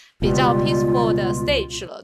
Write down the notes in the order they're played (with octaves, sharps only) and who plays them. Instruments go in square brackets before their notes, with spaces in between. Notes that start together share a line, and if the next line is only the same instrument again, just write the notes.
[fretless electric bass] C#2 B2 G3 [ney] F4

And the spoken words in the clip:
比较 peaceful 的 stage 了。